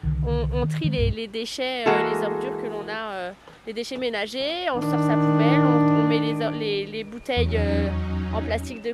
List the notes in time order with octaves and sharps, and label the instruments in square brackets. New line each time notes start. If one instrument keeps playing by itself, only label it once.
[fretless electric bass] C2 D3 D#3
D#3
D#3 E3 G#3
B1 G2
[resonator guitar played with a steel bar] E3 G#3 A#3 F#4 G#4 A4
[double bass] D#3 D4
[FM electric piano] E2 [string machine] F#3 C#4 D#4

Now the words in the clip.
on, trie les, déchets, euh, les ordures que l'on a, euh, les déchets ménagers, on sort sa poubelle, on, met les, bouteilles euh, en plastique de